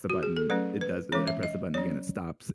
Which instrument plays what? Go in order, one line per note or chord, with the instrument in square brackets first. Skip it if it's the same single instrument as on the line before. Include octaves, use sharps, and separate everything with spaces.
[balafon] F#4
G#4
A4
F#3 A3 C#4 B4
B4
E3 G#3 C#4 C#5
E5
D#5
F#3 C#4 C#5